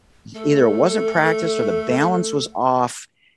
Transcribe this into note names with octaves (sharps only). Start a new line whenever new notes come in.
A3 A4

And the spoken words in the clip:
either it wasn't practiced or the balance was off.